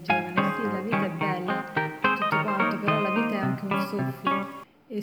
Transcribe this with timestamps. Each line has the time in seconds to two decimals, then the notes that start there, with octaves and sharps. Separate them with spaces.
0.10 G#2 F5 G#5
0.37 D#3 G3 C#4 G#4 C5
0.65 G#2
0.93 D#3 G3 C#4
1.21 D#3
1.48 G#3 C4
1.76 D#3 G4 A#4
2.04 G#3 C4 G#4 C5
2.22 D#5
2.32 D#3 A#4 C#5
2.48 C5
2.60 A#3 D#4 A#4 C#5
2.88 D#3 C5 D#5
3.16 A#3 D#4
3.43 C3
3.71 G3 C#4
3.99 C3
4.27 G3 C#4